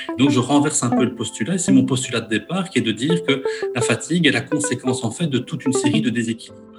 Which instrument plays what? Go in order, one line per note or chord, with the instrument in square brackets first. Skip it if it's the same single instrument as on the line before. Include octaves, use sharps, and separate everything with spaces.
[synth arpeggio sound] E4
D4
B3
A3
G3
A4
B4
A4
G4
A4
B4
B4
G4
A4
G4
D4
A3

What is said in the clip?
Donc, je renverse un peu le postulat, et c'est mon postulat de départ qui est de dire que la fatigue est la conséquence, en fait, de toute une série de déséquilibres.